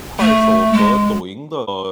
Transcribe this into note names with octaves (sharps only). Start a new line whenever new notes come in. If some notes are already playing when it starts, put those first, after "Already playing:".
A3
G#3